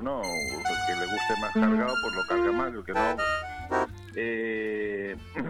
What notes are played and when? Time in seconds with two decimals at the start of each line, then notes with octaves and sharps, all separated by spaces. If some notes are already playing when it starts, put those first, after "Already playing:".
0.23 C7
0.65 F#5
1.16 A5
1.55 A3
1.87 F6
2.30 F4
2.95 E4 A4 B4 G5 A5
3.18 D#5 F6
3.43 F#5
3.71 C4 D#4 E4 F#4 G4 A#4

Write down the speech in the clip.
¿no? El que le guste más cargado, pues lo carga más, el que no, eh,